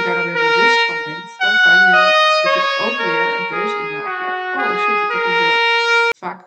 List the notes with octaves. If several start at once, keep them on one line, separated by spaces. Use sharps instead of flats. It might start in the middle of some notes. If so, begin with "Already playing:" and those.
Already playing: A#4
A#4
F#5
D#5
C#5
A#4
G#4
F#4
G#4
A#4